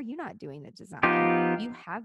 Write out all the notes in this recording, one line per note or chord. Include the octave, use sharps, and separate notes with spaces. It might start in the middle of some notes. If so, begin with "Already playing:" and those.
F3 B3 D#4 F4 G4